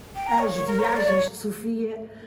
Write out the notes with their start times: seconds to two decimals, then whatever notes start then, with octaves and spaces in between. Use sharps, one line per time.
0.16 G5
0.27 A#5
0.39 C#5
0.51 C#5
0.67 A#4
0.79 C#5
0.85 A#4
0.92 C#5
0.97 D5
1.08 C#5